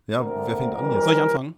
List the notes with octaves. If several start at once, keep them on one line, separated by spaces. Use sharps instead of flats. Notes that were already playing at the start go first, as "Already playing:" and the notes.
D2 D3 A3 C4 A#4
F2 E3 G3 A#4